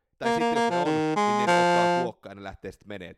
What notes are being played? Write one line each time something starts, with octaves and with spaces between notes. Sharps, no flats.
A#3
A#3
A#3
F3
D#3
G#3
F3